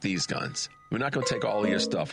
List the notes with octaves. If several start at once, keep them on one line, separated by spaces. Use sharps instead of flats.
D#6 B6
B4 C5 C6 C#6 F6 B6
A3 C#4 A#4 B4 C#5 D#5